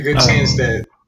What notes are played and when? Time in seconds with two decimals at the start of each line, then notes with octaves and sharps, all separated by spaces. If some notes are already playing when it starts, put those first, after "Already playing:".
0.12 C3 D#3
0.24 D#1 C7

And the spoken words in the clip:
good Um, chance that